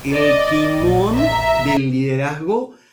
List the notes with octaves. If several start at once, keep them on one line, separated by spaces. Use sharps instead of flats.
D5 D#5
A#1
E5 A#5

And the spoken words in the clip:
El timón del liderazgo